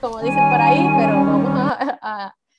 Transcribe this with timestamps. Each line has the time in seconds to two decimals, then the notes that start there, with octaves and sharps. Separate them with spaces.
0.20 D#3 G3 C#4 G#5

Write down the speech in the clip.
como dicen por ahí, pero vamos a,